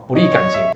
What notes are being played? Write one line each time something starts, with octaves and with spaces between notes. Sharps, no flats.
C#5 D#5
E5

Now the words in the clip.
不利感情。